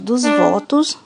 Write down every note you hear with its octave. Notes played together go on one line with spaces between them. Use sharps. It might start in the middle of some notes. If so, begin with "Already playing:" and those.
D4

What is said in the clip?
dos votos,